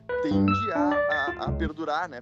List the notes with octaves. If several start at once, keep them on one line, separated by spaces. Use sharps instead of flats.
B4
G2
E6
D4
D5
A6
F4
C#2